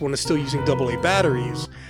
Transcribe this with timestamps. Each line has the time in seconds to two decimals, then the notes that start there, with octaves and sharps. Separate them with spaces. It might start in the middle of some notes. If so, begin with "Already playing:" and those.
0.25 C3 A#4
0.58 F2 B4
0.91 C3 A#4
1.23 D#3 F#4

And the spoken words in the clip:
One is still using AA batteries,